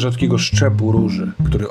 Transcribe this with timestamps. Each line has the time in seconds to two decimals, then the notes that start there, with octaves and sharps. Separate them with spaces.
0.21 F3
0.53 G#2
0.97 F#3 A3 D4
1.39 C2 D#3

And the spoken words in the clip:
rzadkiego szczepu róży, który